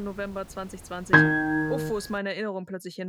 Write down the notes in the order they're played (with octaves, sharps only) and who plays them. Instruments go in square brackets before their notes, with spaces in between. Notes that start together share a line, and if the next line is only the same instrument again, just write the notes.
[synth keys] D#3 [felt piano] G6 G#6